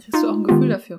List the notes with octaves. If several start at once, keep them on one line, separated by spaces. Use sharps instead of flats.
D#4 F4
D#3 G#3 B3 F4 G4